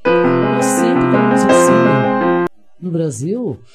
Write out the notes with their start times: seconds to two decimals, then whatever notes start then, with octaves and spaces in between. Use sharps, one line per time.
0.05 F3 B4
0.24 C3
0.42 G#3
0.59 C4
0.77 F3
0.96 C3
1.13 G#3
1.31 C4
1.49 F3 C5
1.67 C3
1.85 G#3
2.04 C4
2.21 F3